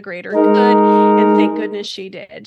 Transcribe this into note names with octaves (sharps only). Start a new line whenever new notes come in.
G#3 D#4 A#4